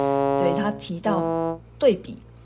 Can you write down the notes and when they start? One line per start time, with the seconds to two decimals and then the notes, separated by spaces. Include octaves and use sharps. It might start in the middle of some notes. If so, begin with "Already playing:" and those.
Already playing: C#3
1.06 E3